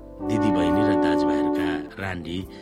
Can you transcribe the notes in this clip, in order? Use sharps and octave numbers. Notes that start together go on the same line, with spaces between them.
D4 F#4